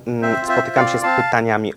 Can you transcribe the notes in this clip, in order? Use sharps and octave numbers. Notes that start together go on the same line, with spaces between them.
C4 C5 E5
F4
C5 E5
F4
D5 F5
C4
C4 F5 A5